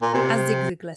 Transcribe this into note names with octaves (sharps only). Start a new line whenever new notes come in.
A#2
C3